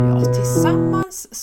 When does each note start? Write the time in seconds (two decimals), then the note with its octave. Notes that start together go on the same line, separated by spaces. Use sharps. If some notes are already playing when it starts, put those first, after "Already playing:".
Already playing: B2
0.22 B3
0.55 E3